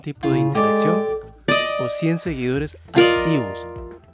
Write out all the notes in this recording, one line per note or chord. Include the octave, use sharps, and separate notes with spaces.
C#3 E4 F4
G#3 G4 A4 D5
D5 D#5
F4 A#4 D5 D#5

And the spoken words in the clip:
tipo de interacción? ¿O 100 seguidores activos?